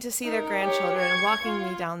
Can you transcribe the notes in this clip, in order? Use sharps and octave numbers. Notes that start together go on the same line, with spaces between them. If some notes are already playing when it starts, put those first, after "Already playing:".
D#4 A#4
G4 C#5
C#6 G#6
F4